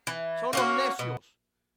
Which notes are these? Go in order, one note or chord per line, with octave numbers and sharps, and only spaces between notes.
E3
A#3 C#4 F#4
B2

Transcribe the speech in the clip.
Son los necios.